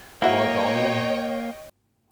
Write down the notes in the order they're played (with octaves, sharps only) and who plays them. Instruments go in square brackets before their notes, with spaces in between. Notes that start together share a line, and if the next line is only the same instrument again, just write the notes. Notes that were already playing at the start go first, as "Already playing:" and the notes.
[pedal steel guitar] A#3 [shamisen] E4 F#4 E5 [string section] C#5 D#5 G5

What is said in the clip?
war dann